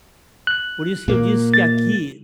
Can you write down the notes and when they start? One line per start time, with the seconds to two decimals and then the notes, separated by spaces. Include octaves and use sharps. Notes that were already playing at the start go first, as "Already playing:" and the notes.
0.47 F#6
1.08 A#2 A#3
1.54 A6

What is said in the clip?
por isso que eu disse que aqui,